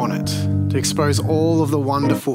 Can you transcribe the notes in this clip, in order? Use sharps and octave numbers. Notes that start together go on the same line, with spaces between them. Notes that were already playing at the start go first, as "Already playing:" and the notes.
Already playing: D3 G3 A#3 D#4
G2
G2
G2
G2
A2
A2
A#2 G3 C4 D#4 A#4